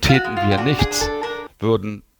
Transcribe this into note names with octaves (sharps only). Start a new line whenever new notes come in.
F4
F#4
G#3
F4
G4
D4 F#4
G#4
D4
A4
D4 A#4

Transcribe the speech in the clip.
Täten wir nichts, würden